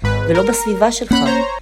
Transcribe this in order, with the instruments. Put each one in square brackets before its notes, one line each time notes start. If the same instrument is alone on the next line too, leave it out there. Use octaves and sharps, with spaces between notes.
[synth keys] G#1 G#2 B4
A#4
[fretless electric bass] A#3 C#4 [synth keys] F#5 B5 F#6
[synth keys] C5 C#5 A#5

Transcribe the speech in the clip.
ולא בסביבה שלך,